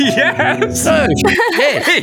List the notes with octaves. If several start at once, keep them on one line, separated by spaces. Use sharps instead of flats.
B2 E5
B3
B2
B3
E2
B2 G#3 C#4
E2 F#5
B2 G#3 C#4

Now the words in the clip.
yes. Oh, yes.